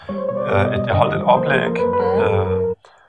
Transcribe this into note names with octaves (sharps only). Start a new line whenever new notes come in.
G3 C#5
C5
B2 C#5
D5
B2
D#5
G3
D3 D#5
F3
A#3 C5
A#3
A#4
F#2 B4
B4
F#2 A#4
F#2 A4
F#2 A#4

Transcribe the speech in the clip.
øh, et jeg holdt et oplæg, mm. øh,